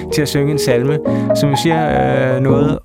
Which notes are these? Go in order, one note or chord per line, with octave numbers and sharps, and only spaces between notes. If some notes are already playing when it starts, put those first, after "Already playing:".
Already playing: D#2 D#3 F#3
A#4
G#4
G#4
A#4
G#4
A#4
A#2 G#3 C#4 C#5
D#5
G#5
G#5
F#5
F#5
C#5
C#5
C#2 C#3 A#3 C#4 A#4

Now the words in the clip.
til at synge en salme, som jo siger øh, noget